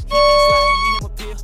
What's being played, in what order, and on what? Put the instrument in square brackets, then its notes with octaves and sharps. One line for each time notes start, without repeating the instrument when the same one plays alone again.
[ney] D5 [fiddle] C#6